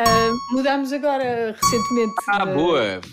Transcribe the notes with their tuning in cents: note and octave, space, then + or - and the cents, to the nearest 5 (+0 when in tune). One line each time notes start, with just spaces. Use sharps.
C#6 -5
C#6 +20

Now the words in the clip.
Uh, mudámos agora recentemente. Ah, boa!